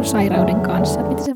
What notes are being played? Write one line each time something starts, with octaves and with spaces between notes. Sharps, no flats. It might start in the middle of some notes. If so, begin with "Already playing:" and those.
Already playing: G2 E3 A3 C#4
E2 C#3 F#3 C#4 E5
E2 D3 G3 D4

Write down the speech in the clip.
sairauden kanssa? Että miten se